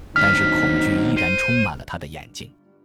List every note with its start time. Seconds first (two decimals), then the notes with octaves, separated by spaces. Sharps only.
0.16 D#2 F#3 C4 D4 D#4 F6 B6
1.17 C5 D#7